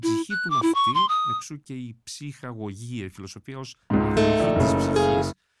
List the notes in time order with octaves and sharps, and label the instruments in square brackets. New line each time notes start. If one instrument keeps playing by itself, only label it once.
[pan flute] E4
F#6
D6
E4
C#6
C6
D#6
[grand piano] C#2 G#2
[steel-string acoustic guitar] A3 D#4
[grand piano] A#1
F#1 C#3
[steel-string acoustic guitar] G#4 F5